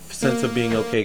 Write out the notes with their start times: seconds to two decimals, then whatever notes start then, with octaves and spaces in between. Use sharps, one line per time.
0.23 A#3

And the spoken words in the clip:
sense of being okay